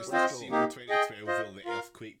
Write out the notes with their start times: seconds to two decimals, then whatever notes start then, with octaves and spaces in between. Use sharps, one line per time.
0.12 C4 F4 C5 D#5
0.50 A#3 D#4 G4
0.89 G#4 D#5 G5
1.27 F4 C5 D#5
1.65 F4 A#4 F5